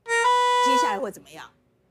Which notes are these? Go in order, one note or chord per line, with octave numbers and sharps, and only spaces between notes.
A#4
B4